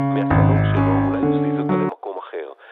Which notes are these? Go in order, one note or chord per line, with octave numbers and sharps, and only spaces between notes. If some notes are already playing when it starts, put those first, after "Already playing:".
Already playing: C#3
G#1
C#4
D3
F#3